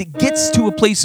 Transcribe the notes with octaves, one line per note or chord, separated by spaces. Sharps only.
D#4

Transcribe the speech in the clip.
It gets to a place